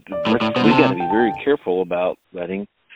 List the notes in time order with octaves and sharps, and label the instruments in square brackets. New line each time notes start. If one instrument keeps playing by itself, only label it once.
[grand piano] D5
[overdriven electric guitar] A2
[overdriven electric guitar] A2 [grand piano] D5
[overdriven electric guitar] B2 [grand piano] C5
[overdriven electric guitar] D3
[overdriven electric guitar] C3 [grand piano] A5
[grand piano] G5
A5
G5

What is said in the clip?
let's. We got to be very careful about letting